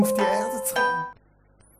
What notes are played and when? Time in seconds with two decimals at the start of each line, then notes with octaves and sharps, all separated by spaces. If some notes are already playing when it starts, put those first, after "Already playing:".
0.02 C5
0.19 G3 A4
0.76 B3 G5